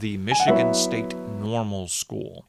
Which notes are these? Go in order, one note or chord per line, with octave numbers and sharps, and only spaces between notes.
G#5
F#5
F#3 B3 E4 E5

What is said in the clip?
the Michigan State Normal School.